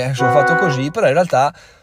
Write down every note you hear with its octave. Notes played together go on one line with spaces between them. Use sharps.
C4 F#4 B4 F#5